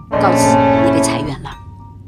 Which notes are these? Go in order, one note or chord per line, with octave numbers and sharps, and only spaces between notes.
A#1 A3 C#4 D4 D#5 C6
E4